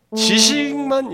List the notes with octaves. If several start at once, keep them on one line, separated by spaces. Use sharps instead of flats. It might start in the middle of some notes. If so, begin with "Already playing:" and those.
A3
D3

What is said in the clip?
지식만